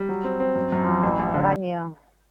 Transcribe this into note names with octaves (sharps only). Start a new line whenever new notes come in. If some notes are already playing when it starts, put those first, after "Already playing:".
Already playing: G3
F#3
C4
C4
F#2
F#2
F#3
A1
A1
D3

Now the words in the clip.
А, ранее